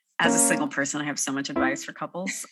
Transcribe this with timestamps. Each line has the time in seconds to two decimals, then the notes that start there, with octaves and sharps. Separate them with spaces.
0.24 A#3 C#4
1.56 C4 E4